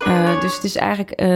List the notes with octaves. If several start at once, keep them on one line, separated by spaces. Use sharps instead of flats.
D4 G#4 B4
C#5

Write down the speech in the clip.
dus het is eigenlijk